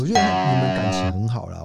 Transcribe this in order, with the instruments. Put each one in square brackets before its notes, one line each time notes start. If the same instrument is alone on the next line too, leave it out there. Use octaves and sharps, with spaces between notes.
[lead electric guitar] F#2 [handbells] F#5